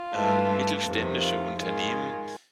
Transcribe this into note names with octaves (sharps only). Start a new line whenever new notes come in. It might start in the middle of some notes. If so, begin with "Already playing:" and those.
Already playing: F4
G2 E3 A3
F2 C3 D#3
F4
G#2 D#3 G#3 F4